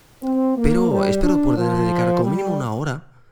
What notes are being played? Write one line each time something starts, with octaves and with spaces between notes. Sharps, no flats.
C4
A#3
G3
D4
F3
G3